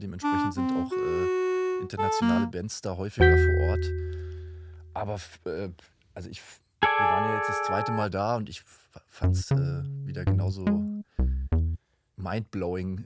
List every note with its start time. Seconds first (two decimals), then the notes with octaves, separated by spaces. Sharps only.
0.23 D4
0.57 C4
0.92 F#4
1.99 A4
2.22 A#3
3.20 E2 F#4 G6 B6
6.83 G#4 A4 D5 G#5
9.24 F#2
9.51 C#3
10.27 G2
10.67 G#3
11.19 C2
11.52 E2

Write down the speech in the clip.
Dementsprechend sind auch äh, internationale Bands da häufiger vor Ort. Aber äh, also ich, wir waren ja jetzt das zweite Mal da und ich fand es äh, wieder genauso mindblowing.